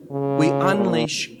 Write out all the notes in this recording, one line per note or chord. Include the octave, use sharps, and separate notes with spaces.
C#3
A#2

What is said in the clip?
We unleash